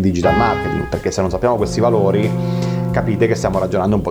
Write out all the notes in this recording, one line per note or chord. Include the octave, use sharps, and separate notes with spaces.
C#2 G2 C3 G#4
B2 F3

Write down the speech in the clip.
digital marketing, perché se non sappiamo questi valori capite che stiamo ragionando un po'